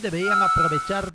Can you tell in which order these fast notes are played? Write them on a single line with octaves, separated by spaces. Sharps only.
F6 F#5 E6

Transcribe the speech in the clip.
deberían aprovechar